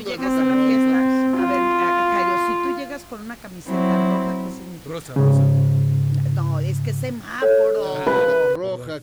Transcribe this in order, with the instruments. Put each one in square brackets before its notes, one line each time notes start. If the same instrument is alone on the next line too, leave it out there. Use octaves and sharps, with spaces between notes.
[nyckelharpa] C4
F4
[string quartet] F#3 C4 E4
[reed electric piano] G#2 C#3
[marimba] A4 C#5
[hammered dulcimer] B4